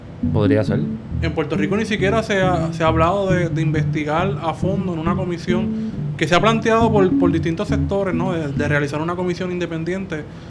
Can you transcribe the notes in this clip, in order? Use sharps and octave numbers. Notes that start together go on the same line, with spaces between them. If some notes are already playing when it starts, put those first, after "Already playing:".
F#2 D3 B3
C#4
G2 D3 A3
E2 B2
G2 D3 G3
E2 C#3
E2 C#3 E3
E2 B2
G2 D3 E3
D3
F#2 D3
G2 D3
G2 D3 E3
F#3
F#2 D3 G3
F#2 D3 A3
G2 D3
G2 D3
F#2 D3 B3
C#4
C#4
F#2 D3
E2 D3 C#4
G2 D3 B3
F#2 D3 B3